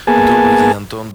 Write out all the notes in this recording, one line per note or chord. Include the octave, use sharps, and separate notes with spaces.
A#3 B3 G#4 G#5 A5